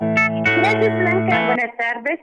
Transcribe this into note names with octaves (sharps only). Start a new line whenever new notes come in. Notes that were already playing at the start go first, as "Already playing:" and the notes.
Already playing: A2 E3 A3
A4
A2 A3 F#4
E3 A3